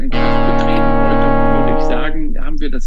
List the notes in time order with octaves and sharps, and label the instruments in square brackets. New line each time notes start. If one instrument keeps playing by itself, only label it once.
[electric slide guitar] A#2 [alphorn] D#3 [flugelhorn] C#4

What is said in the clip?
in Kraft getreten. Heute würde ich sagen, haben wir das